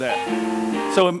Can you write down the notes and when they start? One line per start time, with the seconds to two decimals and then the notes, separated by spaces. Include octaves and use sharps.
0.09 A#4 G#5
0.26 A3 E4 F4
0.72 D4 G4 A#4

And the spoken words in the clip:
that. So,